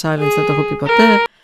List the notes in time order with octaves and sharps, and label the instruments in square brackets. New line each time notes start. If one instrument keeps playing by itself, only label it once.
[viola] G#4
A#4